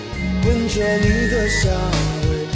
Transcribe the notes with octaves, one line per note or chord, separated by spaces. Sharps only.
F#3 C7
G3
F#3 A#6
A6
A#6
B6